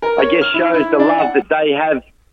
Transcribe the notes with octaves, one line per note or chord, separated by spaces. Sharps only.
A#4
C#5
F6
E4
E4
D4
F#5